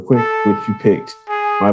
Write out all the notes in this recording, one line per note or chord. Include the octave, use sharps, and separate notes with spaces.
A4
G#4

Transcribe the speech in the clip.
quick, which you picked My